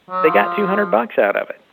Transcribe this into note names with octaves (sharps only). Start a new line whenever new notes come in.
F#3
F3